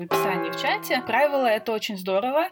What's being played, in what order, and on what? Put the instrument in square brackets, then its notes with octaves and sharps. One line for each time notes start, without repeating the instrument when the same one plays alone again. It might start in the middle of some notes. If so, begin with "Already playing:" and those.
[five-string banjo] E3 G#5 [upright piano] G4 [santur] C5 F5 [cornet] C#5
[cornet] F#4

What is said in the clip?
описании в чате. Правила— это очень здорово.